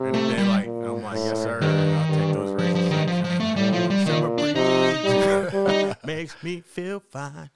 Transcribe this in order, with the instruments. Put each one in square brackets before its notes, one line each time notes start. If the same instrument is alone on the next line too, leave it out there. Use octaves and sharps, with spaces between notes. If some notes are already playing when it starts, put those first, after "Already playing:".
Already playing: [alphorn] C3
[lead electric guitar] A3
G3
[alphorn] A#2
A2
[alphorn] G2 [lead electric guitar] D#3
[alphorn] G2
[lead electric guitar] F3
F3
D#3
F3
F3
A3
[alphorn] A2 [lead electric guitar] G3
[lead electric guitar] F3
G3
[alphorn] A#2 [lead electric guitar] D#3
[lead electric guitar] D4
[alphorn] C3 [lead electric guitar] D#4
[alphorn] G3
G3
[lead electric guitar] D#4